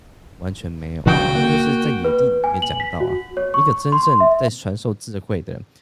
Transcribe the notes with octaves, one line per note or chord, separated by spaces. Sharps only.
D2 C#3 G3 F#4 G5
A#3
B4
G#5
F#7
B6
F#4
C#5
C#6
C6
E5